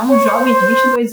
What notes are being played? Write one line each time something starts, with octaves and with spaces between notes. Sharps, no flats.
C#5
C5
C5
C5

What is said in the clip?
um jovem de 22